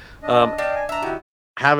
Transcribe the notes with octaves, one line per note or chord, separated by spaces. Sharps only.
D4 D#5
D4 D#5 F5 G5
G#5
D4 E5 A#5
D#3 E4 F#4 G4